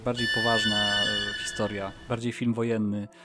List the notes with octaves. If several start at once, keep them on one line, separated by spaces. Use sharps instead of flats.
F#6 A6